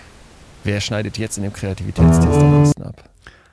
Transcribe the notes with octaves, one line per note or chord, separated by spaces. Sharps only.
E2 E3
D3